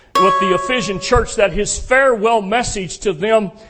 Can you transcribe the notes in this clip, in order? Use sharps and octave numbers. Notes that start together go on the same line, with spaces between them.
C#5 E5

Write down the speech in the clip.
with the Ephesian church that his farewell message to them